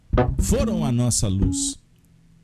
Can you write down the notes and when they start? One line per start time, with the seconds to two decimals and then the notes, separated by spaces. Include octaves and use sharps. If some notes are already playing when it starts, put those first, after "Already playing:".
0.13 A2
0.17 B2
0.28 C#3
0.39 F#3
0.49 G#3
0.59 A3
1.42 C#4